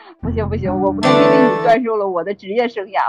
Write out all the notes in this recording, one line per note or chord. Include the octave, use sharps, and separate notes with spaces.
F1 E2
G3 D4
D3 E3 A3 D5